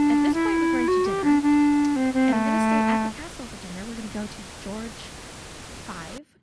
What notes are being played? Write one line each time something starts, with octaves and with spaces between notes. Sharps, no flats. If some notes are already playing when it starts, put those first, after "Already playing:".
Already playing: D4
E4
F#4
G4
D4
D4
C4
C4
A3